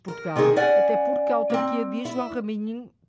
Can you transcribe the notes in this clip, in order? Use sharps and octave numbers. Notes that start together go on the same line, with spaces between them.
A#4
C3 D#3 A#3 G#4 A#4
C#4 D5 F#5 G#5
A#3 C4
E4